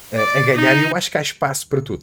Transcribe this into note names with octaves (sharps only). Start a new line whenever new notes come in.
D5
D#4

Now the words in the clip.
a ganhar e eu acho que há espaço para tudo.